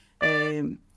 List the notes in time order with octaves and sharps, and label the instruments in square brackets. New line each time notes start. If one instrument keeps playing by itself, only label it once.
[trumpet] D5